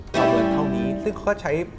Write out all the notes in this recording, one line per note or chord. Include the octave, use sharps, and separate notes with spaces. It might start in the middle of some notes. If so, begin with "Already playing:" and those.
G3 C#4 E4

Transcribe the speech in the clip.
ประเมินเท่านี้ ซึ่งเขาก็ใช้